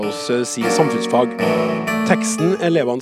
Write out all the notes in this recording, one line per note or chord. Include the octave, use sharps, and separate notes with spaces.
D3
F#3 A#3 C#4 D4
F#2 A2 D3 E3 F#3
A3 D5
G#4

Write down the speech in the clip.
oss eh, si, samfunnsfag. Teksten elevene